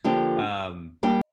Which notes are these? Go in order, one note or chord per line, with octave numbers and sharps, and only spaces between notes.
D3 F3 A#3 D4 G4
G3 A#3 D4 G4